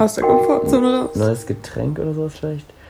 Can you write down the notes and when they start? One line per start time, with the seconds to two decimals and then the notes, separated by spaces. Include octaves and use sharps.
0.22 D#4 F#4 A#4 D#5 G5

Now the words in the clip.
Aus der Komfortzone raus. neues Getränk oder sowas vielleicht.